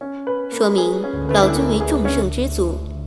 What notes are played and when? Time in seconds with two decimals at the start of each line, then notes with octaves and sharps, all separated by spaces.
0.01 C#4
0.27 B4
0.52 A#3
0.78 G#4
1.04 C#4
1.29 B4
1.54 A#3
1.80 G#4
2.05 C#4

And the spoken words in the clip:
说明老君为众圣之祖，